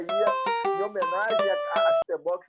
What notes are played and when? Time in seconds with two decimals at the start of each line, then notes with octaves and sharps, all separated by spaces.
0.09 E5
0.27 C5
0.46 A#4
0.64 G4
1.02 C5
1.30 E5
1.39 D5
1.76 E5